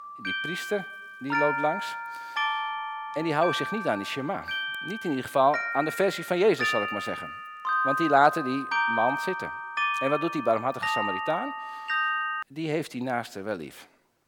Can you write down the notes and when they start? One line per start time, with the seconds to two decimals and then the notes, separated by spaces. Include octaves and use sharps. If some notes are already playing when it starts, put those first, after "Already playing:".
Already playing: D6
0.25 G6 D7 G7
1.30 A#5 F6 A6 D7
2.36 A5 D6 A6 D7 G7
3.42 D6 G6 D7
4.48 G6 D7 G7
5.54 F6 A#6 D7
6.59 D#6 A6 D7 F7
7.65 C6 D#6 G6
8.71 A#5 D6 G6 D7 G7
9.77 D6 A6 D#7 G7
10.82 A5 D#6 A#6 F7
11.88 D#6 G6 A#6 F7